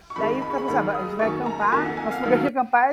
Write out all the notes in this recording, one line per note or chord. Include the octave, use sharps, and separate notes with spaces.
C#6
F2 D#3 G#3 B5
B5
C#6
B5
D#2 D#3 G#3 B5
D#6
F#2 D#3 A#3 C#6
A#5
A#5
F2 D#3 A#3 G#5
F#5
G#5
F5
D#2 D#3 F#3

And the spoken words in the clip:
Daí o cara falou assim, ah, a gente vai acampar, nosso lugar de acampar é